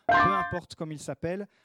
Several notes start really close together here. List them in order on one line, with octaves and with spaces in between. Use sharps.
F5 G6 C6 A6 D6